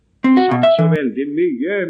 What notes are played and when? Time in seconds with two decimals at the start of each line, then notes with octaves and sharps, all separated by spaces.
0.24 C4
0.37 F#4
0.51 B2
0.63 E5
0.79 E3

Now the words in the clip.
sagt så veldig mye.